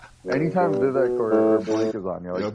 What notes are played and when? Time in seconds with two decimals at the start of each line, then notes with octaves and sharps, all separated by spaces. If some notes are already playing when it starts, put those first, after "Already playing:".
0.25 F#2
0.60 G2
0.95 B2
1.31 A2
1.67 A2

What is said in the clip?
Anytime Vivek or, or Blake is on, you're like, Yep.